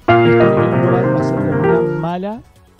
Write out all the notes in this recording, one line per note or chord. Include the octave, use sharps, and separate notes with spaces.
A#2 F5
A#3
G3 D#5
A#2
C3
A#3
D#3 C5
C3
G2
A#3
G4
F3 A#4